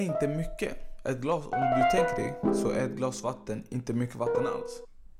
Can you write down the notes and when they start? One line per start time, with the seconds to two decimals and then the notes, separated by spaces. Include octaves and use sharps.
0.09 D#5
0.15 E5
1.53 F#5
1.62 F5
1.72 E5
1.81 F5
1.98 B4
2.43 G#3 C4 E4 G4
4.26 A#4
4.35 B4
4.44 A#4